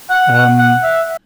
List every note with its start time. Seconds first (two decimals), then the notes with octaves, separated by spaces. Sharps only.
0.10 F#5
0.35 F#5
0.59 F#5
0.83 E5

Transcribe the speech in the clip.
Ähm,